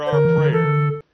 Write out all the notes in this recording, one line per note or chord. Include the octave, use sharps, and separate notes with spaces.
C5
D3 A#4
E3
D3
E3 A4
D3